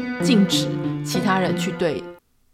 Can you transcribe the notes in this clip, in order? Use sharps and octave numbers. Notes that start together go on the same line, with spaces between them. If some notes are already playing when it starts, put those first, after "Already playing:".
Already playing: B3
F3
D3
D3
B3
F3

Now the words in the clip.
禁止其他人去对